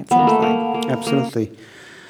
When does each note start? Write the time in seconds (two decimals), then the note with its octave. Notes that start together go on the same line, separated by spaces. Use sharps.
0.11 B3
0.19 A#3
0.27 A3
0.42 A#3
0.74 A#3
1.07 A#3